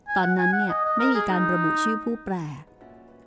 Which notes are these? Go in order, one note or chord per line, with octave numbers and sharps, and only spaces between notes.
G#5
F#5
G#5
F#5
D#5
D#5
A#4
G#4
D#4